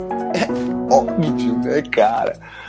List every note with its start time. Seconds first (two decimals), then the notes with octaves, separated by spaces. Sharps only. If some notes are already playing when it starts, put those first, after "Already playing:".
Already playing: F#3
0.10 A#3 G#5
0.20 F#5
0.30 E4
0.49 B2 B4
0.68 F#3
0.88 A#3
1.08 E4
1.27 B2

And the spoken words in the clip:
é óbvio, né, cara?